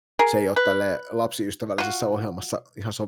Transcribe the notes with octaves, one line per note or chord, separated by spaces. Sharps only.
G#4 A#4
B4
F4 F#4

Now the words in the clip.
Se ei ole tälle lapsiystävällisessä ohjelmassa ihan